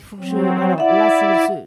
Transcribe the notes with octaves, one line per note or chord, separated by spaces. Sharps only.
F#3 C4
E4 D5 E5 F#5